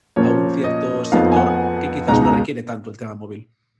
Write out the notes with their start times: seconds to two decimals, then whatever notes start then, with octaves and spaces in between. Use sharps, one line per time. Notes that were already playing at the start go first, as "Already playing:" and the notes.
0.16 A#2 F3 A#3 C#4 C#5
0.64 D#5
1.12 F2 F3 B3 D#4 F5
1.31 G#5
1.36 F#5
2.08 C#2 B2 G#3 D#4 A#5
2.25 A#5